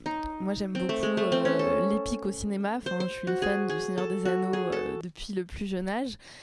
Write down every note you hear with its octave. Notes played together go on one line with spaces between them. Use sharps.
D#4
C4
A3
G#3
A3
C4
C#4
A4
C5
C5
F#4
G#4
G#4
A4
F#4
G#4
A4